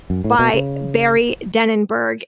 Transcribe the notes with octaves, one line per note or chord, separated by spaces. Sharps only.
F#2
A2
B2
C#3